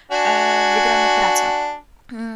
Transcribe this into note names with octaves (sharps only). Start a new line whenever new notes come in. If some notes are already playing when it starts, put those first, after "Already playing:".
D4 F#4 G#5